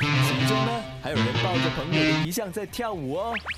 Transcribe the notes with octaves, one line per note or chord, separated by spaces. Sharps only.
D3
C3
D3
C3
A2
A#2
C3
D#3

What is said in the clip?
其中呢，还有人抱着朋友的遗像在跳舞哦。